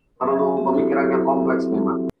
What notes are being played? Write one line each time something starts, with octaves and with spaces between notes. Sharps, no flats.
F#3 E5
F#3 F#4
C4 G4
E4 A4
F#3
F#3
C4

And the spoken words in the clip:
perlu pemikiran yang kompleks memang.